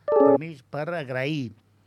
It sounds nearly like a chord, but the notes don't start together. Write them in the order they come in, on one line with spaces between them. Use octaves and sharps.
D5 A4 G#4 C#4